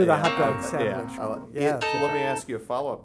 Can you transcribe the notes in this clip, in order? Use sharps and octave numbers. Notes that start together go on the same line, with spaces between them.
A#3 C4 C#5
D#4 A4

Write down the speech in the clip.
that, the yeah. hot dog Uh, sandwich. yeah, I yes, it- let me ask you a follow-up